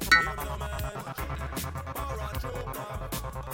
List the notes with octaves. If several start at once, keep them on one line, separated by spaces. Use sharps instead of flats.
E6 F#6 A#6 B6 C#7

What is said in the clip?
Me now, man. Paratrooper.